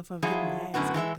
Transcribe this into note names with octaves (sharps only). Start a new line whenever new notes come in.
F3 F#3 E4 F4 G#4
F#2 A2 D3 B3 F#4
E3 G#3 F4 E5